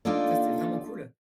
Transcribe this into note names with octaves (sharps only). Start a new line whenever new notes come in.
A#3 D4 D#4 F4 A4 D5